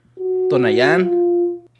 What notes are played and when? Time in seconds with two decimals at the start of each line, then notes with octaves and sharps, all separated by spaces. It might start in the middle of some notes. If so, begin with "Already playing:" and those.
0.20 F#4
1.03 F4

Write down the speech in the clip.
Tonayán,